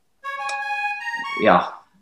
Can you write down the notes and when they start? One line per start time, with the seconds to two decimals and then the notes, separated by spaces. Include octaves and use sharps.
0.24 C#5
0.39 G#5
0.60 G#5
1.00 A#5
1.24 C#6